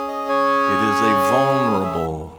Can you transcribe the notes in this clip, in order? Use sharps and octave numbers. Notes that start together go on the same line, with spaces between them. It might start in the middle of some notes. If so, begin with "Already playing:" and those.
Already playing: C#4 G#4
D#5
C#5
E5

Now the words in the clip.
it is a vulnerable